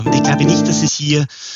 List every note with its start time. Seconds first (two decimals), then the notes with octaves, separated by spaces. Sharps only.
0.06 D#3 A3 D4 A5
0.25 G5
0.43 D#3 A3 D4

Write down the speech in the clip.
Und ich glaube nicht, dass es hier